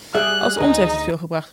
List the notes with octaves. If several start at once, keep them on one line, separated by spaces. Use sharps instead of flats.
G3 G#4 E5 F#6
D2 D#4